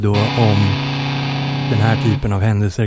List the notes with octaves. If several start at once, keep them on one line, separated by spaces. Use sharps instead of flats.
C#3 B3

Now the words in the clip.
då om den här typen av händelser